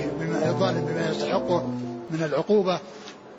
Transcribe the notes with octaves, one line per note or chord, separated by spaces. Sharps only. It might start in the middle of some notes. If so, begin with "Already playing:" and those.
Already playing: C2 C3
G#4
D3 G#3
D#3
B2 D3
D#3 B3
D2 D3
F4
D2 D3 G#3
F4
D3
C2 C3 B3
B2
B3
F4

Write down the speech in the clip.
بما الظالم بما يستحقه من العقوبة.